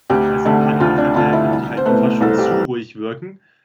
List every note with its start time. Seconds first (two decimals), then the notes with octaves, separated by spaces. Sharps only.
0.10 D2 G4
0.45 D3 A3
0.80 D2 F4
0.98 D4
1.15 D3 A3 F4
1.33 E4
1.51 C2
1.77 C5
1.85 B2 A3 B4
2.21 C2 A4
2.38 G4